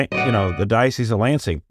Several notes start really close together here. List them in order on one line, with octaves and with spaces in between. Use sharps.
D#5 D5 F#5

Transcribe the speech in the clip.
you know the diocese of Lansing.